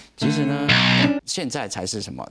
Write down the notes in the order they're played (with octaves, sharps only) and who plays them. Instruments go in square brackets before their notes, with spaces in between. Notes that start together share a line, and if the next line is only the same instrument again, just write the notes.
[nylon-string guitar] D3 A3
[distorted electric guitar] B1
[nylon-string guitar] C#4 D4